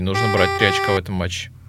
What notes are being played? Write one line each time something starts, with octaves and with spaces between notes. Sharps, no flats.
G4
G4
G4